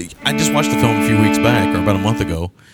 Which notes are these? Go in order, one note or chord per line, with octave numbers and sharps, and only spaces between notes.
A3 D4